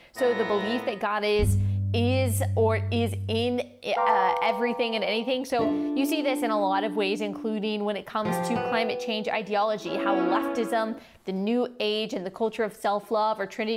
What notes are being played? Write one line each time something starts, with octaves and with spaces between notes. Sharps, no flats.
A2 B3 F4 A#4 E5 A#6
G2 B3
B4 F5 G5 A#5 C6 D6
D4 F4 A4 E5
F3 F4 G4
B3
B3 C#4 E4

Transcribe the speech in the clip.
So the belief that God is is or is in uh, everything and anything. So you see this in a lot of ways, including when it comes to climate change ideology, how leftism, the new age, and the culture of self love or Trinity